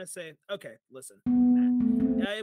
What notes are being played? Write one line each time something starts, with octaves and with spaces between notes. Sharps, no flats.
B3
A3
C4